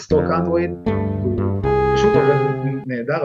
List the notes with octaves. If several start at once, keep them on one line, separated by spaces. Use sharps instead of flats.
F2
D2 G2 A3
G2
C2 G#4
C3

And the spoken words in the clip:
Stock Android, והוא פשוט עובד נהדר,